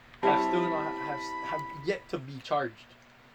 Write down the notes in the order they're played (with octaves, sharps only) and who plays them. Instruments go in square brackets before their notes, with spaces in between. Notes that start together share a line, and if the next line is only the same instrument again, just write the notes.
[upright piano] G3 [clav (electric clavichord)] C4 E4 C#5 [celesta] A5 [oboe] B5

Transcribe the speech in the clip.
have still not have have yet to be charged.